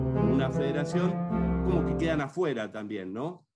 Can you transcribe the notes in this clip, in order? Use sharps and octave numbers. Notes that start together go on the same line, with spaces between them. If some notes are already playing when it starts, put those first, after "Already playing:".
Already playing: D2 C3
E3 G#3
E3
D3 F3
C2 C3 F3 A3
D3 F3